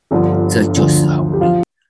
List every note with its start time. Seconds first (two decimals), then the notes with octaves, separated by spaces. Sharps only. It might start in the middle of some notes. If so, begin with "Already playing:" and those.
0.11 G1 G2 D3 F3
0.77 D2 D3 F3
1.33 G4
1.41 F3 F4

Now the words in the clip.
这就是红利，